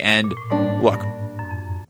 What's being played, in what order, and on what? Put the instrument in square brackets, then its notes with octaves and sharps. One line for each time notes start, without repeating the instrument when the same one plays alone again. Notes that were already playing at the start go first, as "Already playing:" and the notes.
[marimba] A#2
A2
[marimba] G#2 [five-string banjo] G3 A#3 D4
[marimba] G2
F#2
F2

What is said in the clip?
And look,